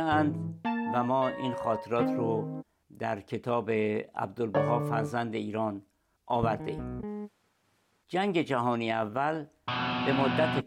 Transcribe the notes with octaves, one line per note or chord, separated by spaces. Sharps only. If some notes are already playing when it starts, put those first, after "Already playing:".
G#2 E3
A#3 A5
C#5 A#5
D#3 C4
D3 C#5 D5 F#5
A#2 D#3 A3
D#3
B1 B2
G#3 A3
F2 B2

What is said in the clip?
اند و ما این خاطرات رو در کتاب عبدالبها فرزند ایران آورده ایم. جنگ جهانی اول به مدت